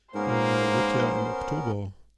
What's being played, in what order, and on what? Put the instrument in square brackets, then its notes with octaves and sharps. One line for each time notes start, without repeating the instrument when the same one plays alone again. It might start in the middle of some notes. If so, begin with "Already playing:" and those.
[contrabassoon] G#2 [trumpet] A#3 [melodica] B3 C#4 A#4 [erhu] C5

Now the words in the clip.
äh, wird ja im Oktober,